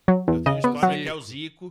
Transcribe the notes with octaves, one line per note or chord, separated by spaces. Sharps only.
F#3
E2
C#3 D#5
B3
F#3